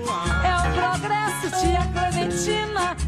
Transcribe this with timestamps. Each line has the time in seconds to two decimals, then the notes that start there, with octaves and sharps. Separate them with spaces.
0.08 C6
0.30 F6
0.64 D#2
0.82 B5
1.53 F#4
2.21 F3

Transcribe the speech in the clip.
É o progresso, tia Clementina.